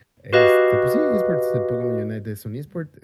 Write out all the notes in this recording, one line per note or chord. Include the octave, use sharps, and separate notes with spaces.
F#4 G4 B4 D#5 F5